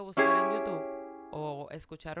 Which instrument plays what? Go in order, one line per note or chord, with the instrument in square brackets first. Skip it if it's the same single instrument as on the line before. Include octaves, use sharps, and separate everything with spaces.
[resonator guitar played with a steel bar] C#4 E4 G4 G#4 C#5